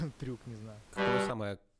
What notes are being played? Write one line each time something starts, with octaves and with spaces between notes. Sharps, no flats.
G2 B2 G3